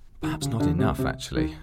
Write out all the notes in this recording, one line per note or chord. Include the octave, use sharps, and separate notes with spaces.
D#3
C#3
D3
C3
C3
D#3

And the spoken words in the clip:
Perhaps not enough, actually.